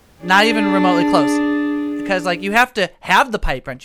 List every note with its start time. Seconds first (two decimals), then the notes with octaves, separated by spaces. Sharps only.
0.22 D4 G#4